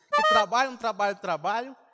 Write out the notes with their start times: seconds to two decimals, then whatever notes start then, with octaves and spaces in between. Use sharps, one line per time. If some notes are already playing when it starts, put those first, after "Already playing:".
0.13 D5
0.18 A5
0.23 D#5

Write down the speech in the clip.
que trabalham, trabalham, trabalham